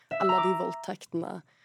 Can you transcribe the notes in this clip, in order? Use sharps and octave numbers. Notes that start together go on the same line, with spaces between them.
E5
E6
A#5
D6